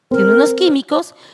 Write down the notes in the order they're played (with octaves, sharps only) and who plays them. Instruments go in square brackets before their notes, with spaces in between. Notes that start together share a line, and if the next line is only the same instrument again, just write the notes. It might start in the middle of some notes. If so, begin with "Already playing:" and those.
[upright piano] C4 [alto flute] A#4